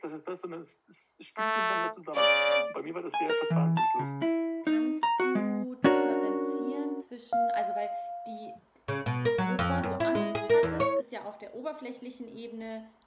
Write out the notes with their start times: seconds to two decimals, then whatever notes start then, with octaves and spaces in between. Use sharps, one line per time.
1.38 A3
2.16 C#3 D5
3.14 G#5
3.30 A#4
3.50 E3
3.77 A5
3.99 C#3
4.22 E4
4.67 D#4
5.03 A#5
5.20 F#4
5.35 G#3
5.84 C#4 D4 F#4 A#4 C#5
7.33 F5
8.88 C#3
9.06 B2
9.25 A#4
9.38 F#3
9.59 F2
9.83 F#2
10.00 E4
10.15 G#3
10.35 G#4
10.50 A#4
10.63 E2
10.80 C#5